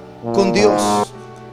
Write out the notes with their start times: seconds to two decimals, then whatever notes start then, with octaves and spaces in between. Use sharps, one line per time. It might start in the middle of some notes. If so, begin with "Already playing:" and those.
0.23 A#2
0.56 G#2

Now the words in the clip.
con Dios.